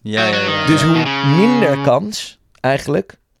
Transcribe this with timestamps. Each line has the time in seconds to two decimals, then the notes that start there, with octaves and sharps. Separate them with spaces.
0.18 F#3
0.33 F#3
0.47 D#3
0.95 B2
1.06 C#3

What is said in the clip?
Ja, ja, ja. Dus ja. hoe minder kans eigenlijk,